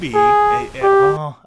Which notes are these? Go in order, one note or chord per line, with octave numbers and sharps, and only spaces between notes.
G#4
G4